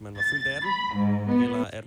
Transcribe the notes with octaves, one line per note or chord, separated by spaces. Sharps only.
A6
B5
G#2
B3